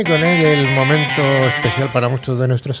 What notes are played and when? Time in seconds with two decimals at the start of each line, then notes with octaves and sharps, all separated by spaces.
0.07 B3
0.25 C4
0.45 C4
0.65 D#4
0.79 C4
0.94 B3
1.09 C3
1.24 D3
1.43 D3
1.63 F3